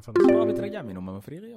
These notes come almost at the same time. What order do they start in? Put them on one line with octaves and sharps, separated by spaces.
F4 G4 C4 D5